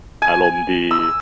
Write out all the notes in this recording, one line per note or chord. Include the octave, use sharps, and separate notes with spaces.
G#5
E6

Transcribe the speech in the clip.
อารมณ์ดี